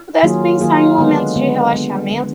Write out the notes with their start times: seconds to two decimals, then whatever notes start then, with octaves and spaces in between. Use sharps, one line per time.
0.23 D#3 F#3 A#3 F4 G#4
0.61 D#3 F#3 A#3 F4 G#4
0.98 D3 G#3 B3
1.36 D3 G#3 B3
1.73 D3 G#3 B3
2.11 D3 G#3 B3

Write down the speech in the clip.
pudesse pensar em momentos de relaxamento